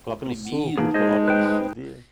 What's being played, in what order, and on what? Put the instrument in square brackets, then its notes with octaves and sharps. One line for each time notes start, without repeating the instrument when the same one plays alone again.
[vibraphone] F#5
[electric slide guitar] E3 A#3 G#4 [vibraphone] D#4 A5
[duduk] G#3 [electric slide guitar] G#4 C5 D#5
[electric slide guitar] B4 C5 G5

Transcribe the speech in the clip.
Coloca no comprimido, suco, coloca no suco. dia.